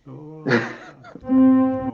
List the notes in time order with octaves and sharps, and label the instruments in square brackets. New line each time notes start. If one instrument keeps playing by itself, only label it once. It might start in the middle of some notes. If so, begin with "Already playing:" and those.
[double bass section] C4